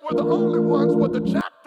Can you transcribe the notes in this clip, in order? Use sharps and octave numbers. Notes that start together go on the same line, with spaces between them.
E3 A3 D4 F4 A#4
F3 G#3 C#4